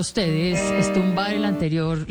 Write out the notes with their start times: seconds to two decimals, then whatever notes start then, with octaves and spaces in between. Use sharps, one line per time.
0.15 F#3
0.48 G3 A#3 D#4
1.28 A3 D4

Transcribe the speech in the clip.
ustedes? ¿Es tumbar el anterior,